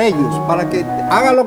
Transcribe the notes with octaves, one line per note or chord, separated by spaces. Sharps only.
D#3 G#5 C#6
F#3
D#4
B2
B3
D#4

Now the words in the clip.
ellos para que haga lo